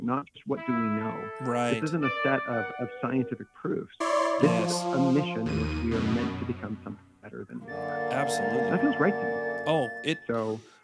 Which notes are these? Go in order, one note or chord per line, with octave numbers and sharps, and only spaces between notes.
E4
A4
D5
F#5
E4 C#5 D5 C6
F3
D#2 D#7
F#2 B2
F#2 D3 A#3 A6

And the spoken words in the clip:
Not just what do we know. Right. This isn't a set of, of scientific proofs. This Yes. is a mission in which we are meant to become something better than we are. Absolutely. That feels right to me. Oh, it So,